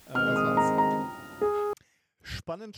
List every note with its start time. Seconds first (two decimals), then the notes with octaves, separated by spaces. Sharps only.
0.14 D#3 G#3 C4 F6
0.36 D#6
0.57 A#5
0.78 A#5
1.41 G#4